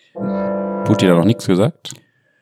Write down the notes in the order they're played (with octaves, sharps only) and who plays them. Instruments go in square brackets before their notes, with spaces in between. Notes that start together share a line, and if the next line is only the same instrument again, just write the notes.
[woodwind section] D3 E3 F3 G3